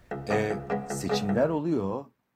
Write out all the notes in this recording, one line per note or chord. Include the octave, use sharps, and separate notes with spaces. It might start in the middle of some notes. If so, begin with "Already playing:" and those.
C#2
C#3 G#3 B3
C#2
C#3 G#3 B3
C#2
C#3 G#3 B3
C#2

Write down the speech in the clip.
e, seçimler oluyor